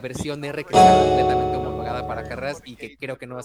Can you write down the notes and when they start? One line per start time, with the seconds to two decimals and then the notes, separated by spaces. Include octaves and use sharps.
0.73 D2 G#2 F#3 F#4 G#5